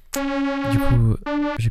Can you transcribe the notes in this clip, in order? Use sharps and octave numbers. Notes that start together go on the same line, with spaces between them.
C#4
D4